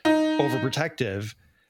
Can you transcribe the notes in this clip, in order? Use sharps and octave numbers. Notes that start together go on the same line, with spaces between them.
D#4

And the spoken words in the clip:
overprotective.